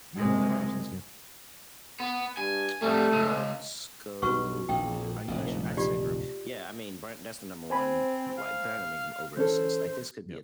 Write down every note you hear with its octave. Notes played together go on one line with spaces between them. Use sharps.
F#1 C3 G#3
B3
G2 G#5
F2 G3 A3
C#2
B1 F#4 B4 C#6
A#1 G5
F1 A#1
F4 G4 D5
C4 C5 G#5 B5
F5
E3 C#4 A4 C5